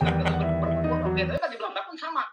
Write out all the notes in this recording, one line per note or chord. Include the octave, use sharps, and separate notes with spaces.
E2 D#3 G3 G4 G5
F#5
E4 E5
E4 E5
D#4 D#5
F#3 F#4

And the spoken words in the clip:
Nggak harus ber- bertempur oke tapi kan di Belanda pun sama.